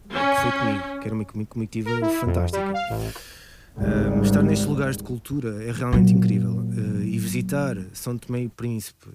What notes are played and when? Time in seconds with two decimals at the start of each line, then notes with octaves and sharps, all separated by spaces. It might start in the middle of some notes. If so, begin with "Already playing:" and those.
0.14 C#4
1.86 A#4
2.01 E4
2.26 F2
2.52 G3
2.73 F5
2.90 A1
3.79 G#1 C#2 G#2 G3
5.93 A#2 F#3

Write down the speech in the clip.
que foi comigo, que era uma comitiva fantástica. Um, estar nestes lugares de cultura é realmente incrível. Uh, e visitar São Tomé e Príncipe